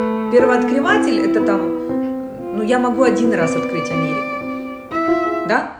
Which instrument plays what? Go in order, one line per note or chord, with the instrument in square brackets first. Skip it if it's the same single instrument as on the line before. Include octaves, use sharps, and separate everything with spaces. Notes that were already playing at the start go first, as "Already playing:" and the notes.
Already playing: [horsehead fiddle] A3 [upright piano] B4
[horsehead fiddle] B3 [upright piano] A4
[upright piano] C4 [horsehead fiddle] E4
[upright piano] B3
C4
[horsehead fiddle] F4
E4
[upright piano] B3
B3
[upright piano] C4 [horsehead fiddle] D5
[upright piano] C4
C4
[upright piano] E4 [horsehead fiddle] E5
[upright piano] F4
G#4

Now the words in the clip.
Первооткрыватель это там, ну я могу один раз открыть Америку, да?